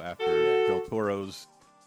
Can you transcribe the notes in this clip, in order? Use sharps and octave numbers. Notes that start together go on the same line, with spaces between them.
F#4 A4